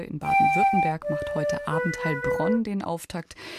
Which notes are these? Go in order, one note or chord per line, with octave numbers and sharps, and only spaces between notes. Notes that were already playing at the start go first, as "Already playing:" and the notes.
G5
D5
B4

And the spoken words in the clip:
In Baden-Württemberg macht heute Abend Heilbronn den Auftakt.